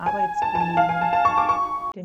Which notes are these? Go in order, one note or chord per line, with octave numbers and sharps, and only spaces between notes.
G#5
A5
A5
G#5
F5
G#5
A5
A5
C#6
D6
C#6